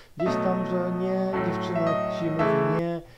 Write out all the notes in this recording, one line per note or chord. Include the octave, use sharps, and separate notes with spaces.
E5
B2 F#3 A3 D#5
A2 F#3 A3
E5
D#5
C#3 E3 A3 E5